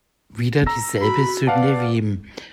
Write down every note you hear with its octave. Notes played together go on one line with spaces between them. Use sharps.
A#5 E6 A#6
F#4 B5
B4 D5 F5 F#5 A5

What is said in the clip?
wieder dieselbe Sünde wie im